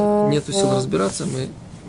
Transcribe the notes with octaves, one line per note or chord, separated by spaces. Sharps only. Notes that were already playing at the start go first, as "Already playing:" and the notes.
Already playing: G#3
G3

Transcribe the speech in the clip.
нету сил разбираться, мы